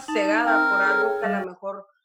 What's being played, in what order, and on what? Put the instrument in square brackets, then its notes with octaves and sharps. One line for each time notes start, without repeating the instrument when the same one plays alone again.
[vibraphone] D#4 [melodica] A5
[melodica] C4 A#4
[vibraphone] G#4 A4 C#5
[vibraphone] G3 F5 [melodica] D5